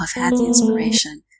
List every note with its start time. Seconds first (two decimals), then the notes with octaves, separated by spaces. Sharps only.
0.16 B3
0.32 B3
0.40 A#3
0.62 A3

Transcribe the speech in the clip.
have had the inspiration